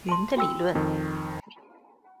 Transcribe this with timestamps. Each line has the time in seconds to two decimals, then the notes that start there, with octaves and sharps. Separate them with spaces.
0.09 A5 C6
0.37 F#4 G5 E6
0.75 F2 D#3